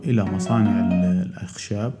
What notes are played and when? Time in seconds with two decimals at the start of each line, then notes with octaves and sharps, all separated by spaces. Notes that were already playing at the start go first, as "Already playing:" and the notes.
0.26 F#3
0.46 E5
0.65 A#3
0.91 D#5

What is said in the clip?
إلى مصانع الأخشاب.